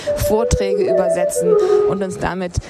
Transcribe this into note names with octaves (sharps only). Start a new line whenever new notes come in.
D5
D5
B4
B4
G#4
F#4
E5
D5
E5
D5
B4
A4
G#4
F#4
G#4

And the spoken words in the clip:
Vorträge übersetzen und uns damit